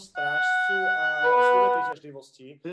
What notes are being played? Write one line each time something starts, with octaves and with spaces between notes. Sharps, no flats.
F#5
B4